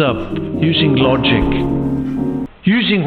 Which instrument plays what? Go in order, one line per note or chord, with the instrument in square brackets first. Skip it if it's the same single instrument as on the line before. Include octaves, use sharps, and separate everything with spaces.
[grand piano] F#2 [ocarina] E4
[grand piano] D#3 G3 [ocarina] E4
[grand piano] F#2 [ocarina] E4
[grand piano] D#3 G3
C#2
C#3 F3 A#3
[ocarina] E4
[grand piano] C#2 [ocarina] F4
[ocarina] F#4
F4
[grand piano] C#3 F3 A#3 [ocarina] E4
[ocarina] C4
[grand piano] D2
D3 F#3 A#3 C#4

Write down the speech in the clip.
up using logic, using